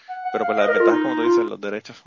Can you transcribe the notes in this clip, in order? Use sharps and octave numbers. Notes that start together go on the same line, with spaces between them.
F#5
F#5
F5
D#5
A#4
F4
D#4
F4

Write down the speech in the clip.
pero pues la desventaja es como tú dices, los derechos.